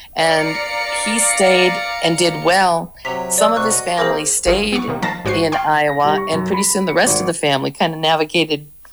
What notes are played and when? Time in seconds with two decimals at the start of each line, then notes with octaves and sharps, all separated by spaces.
0.22 D5 F5 A#5 C#7
3.05 C3 F#3 B6 F7
3.38 D5 E6
3.56 C#2 C3 C#6 F#6
3.70 F#4 D#5
3.97 A#3 C4 G#4 C5 A#6
4.46 G1 F3 F4 G#4
4.72 B3 C#6
4.88 C3 D#3 A#3
5.02 D#3 F3 F5 A5 A6 A#6
5.25 G#1 F#4 C5 C#6 C7
5.52 G5 C6 F6
5.88 A#6
6.05 G3
6.18 C#6
6.32 F#2
6.54 B5
6.88 C#7
7.06 G#1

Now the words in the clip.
and he stayed and did well. Some of his family stayed in Iowa, and pretty soon the rest of the family kind of navigated